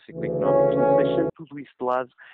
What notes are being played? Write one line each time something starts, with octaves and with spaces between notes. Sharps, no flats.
D2 C#3 E3
C#4
C#4